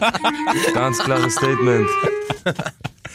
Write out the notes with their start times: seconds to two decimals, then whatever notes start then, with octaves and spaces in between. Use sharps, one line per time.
0.20 D#4
0.28 D4
0.38 D#4
0.51 E4
0.58 F4
0.65 E4
0.81 F4
1.12 E4
1.36 F4
1.51 G4
1.58 F#4
1.73 G#4
1.82 G4
2.05 G#4